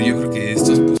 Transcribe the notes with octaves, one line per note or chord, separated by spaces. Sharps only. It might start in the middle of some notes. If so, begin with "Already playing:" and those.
Already playing: E2 B2 G#3 B3 B4 D5
E2 C#3 E3 G#3 B3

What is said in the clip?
yo creo que estos pues